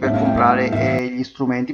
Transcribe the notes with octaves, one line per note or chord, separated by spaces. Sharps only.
A2 G3 B3 D4 E5
F5
G5
F5
A2 E3 A3 E5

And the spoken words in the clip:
per comprare eh, gli strumenti.